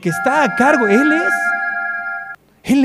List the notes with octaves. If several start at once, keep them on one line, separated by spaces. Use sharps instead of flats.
F5 G5 F6 G#6